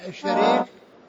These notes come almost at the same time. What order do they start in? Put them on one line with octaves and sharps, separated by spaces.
D4 A#3 G#3 F#3 B3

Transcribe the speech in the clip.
الشريك